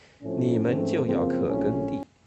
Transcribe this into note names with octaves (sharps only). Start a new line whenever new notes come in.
A2 F3 A3 C4 C#4
G#2 E3 A3 C4
F#2 C#3 F3 A#3 C4
A#1 A2 F#3 C#4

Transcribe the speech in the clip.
你们就要可耕地，